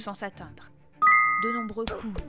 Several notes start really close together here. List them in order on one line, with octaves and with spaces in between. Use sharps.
D#6 B6 C7